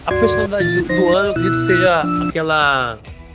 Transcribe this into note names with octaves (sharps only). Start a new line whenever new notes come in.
D2 G2 F#4 D5 C6 G#6
A#2 E3 F4 A6
F3 D#4 C5 A#6
D#5
B2 E4 E6 F#6
F3 D4 E6